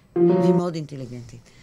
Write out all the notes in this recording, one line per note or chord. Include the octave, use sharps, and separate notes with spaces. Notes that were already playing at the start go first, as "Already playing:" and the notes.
F3
F#3